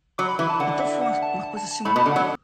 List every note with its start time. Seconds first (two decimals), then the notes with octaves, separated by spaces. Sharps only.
0.18 F#3 D6
0.28 B5
0.39 E3 B5
0.49 A5
0.60 D3 F#5
0.80 E5
1.02 F#5
1.22 A5
1.43 A5
1.57 A5
1.71 A5
1.85 A2 B5
1.96 B2
1.98 A5
2.06 D3
2.12 F#3 F#5